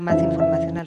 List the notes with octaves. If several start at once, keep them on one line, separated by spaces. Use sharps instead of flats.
F2 C#3 E3 E5
E5